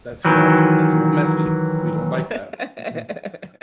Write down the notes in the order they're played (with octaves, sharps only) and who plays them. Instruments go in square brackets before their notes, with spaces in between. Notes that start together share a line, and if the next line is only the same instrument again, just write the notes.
[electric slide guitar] D#3 E3 F#3